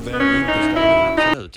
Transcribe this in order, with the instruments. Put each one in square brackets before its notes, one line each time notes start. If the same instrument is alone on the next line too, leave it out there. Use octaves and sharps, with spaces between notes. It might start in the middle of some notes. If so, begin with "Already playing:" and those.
Already playing: [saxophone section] F#2
B3
C#4
E3
D#4
F#2 E4
E3 D#4